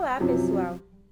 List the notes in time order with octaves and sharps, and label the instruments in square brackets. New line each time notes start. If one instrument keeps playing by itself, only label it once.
[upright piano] F#2 C3 F3 F#3